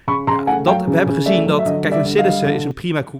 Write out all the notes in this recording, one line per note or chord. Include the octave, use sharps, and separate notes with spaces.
C#3 B5 C#6
C#3 A#5 C6
A3 F#5 G#5
F#3 F5 G5
C#3
C#3
A3 D5 E5
F#3
E5
D3 D#5
G3
D5 E5
D3
D#5 F5
G3
D3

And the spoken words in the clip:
Ja, dat, we hebben gezien dat, kijk, een Sillissen is een prima